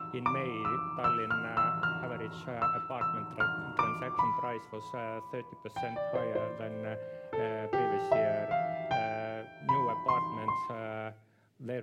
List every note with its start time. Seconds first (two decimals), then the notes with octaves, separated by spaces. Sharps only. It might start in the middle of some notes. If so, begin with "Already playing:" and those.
Already playing: E6
0.26 D6
0.65 E6
1.04 E6
1.30 F6
1.57 E6
1.83 F6
2.62 E6
3.01 E6
3.40 F6
3.79 D6
4.19 B5
5.76 G5
5.96 D5
6.15 C5
6.35 C5
7.33 A4
7.73 G4
8.12 E5
8.51 F5
8.91 G5
9.69 B5
10.08 C6
10.48 C6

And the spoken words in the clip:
in May, Tallinn average apartment tra transaction price was 30% higher than previous year new apartments, their